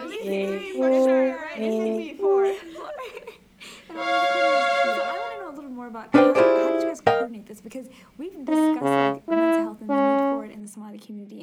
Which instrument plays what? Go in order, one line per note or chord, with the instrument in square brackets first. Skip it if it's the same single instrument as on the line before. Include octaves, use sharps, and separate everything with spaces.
[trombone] G3
C4
A3
G4
[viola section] C#5 F5
[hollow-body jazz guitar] C#4 D4 B4 C5 D5 G5
E4 F4 G4 G#4 C5 D5
A#4 D#5 F5 G5
[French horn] D#4
C#3
E4
C#4